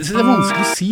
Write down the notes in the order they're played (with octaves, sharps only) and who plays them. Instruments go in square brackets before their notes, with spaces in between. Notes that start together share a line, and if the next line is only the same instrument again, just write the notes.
[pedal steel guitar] G3 [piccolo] D6
[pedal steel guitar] A#3 E4 G4 A#4